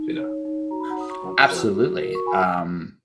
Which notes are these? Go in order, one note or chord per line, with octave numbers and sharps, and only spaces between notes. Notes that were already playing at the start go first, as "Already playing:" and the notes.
Already playing: D#4
C#5
D#4
F#4 A#5
B5
F#5 A#5
C#5 D#6
A#5 C#6
F#4
F#4
F#4
A#4
C#6
F#4 G#5 B5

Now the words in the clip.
You know. Absolutely. Um,